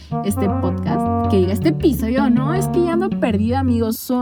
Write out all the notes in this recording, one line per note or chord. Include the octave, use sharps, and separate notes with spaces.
D#3 A#3
F#2
C4
A#3
F#2 C4
C4
F#3
D#3 A#3
F#2
F#2
F#3
D3
D2
C4
A3
D3 A#3
D2
C4
A3
F#3
F#2
F#2
C4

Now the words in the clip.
este podcast, que diga este episodio, no, es que ya ando perdida, amigos.